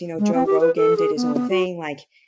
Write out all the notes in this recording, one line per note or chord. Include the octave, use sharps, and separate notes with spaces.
G#3
C4
G4
B4
A4
G#4
B3
B3
F#4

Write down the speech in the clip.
You know, Joe Rogan did his own thing, like